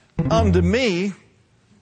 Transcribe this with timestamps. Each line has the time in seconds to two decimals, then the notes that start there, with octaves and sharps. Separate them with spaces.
0.19 E3
0.25 C3
0.32 E3
0.38 F2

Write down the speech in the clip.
unto me,